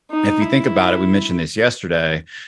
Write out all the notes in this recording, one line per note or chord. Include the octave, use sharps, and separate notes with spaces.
D#4
E4